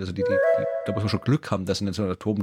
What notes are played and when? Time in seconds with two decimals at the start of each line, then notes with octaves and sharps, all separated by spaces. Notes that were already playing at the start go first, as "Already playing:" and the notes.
0.19 B4
0.31 C#5
0.43 E5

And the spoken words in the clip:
Also die, die, die, da muss man schon Glück haben, dass in so ein Atom